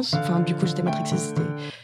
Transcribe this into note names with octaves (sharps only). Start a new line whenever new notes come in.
D3 F5
F3
D3
A3 G5
D3
D3